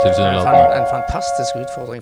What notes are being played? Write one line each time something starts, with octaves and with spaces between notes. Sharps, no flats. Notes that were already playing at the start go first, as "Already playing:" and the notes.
Already playing: C#5 F5
F#5
C#5 F5